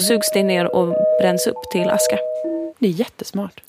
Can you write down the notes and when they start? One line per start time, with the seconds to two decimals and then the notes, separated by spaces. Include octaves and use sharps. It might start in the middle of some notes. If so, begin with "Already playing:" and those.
0.03 D#5
0.25 D#5
0.47 B4
0.69 B4
0.90 D#5
1.12 B4
1.35 B4
1.56 A5
1.78 D#5
2.01 B4
2.22 D#5
2.44 E4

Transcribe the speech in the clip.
sugs det ner och bränns upp till aska. Det är jättesmart.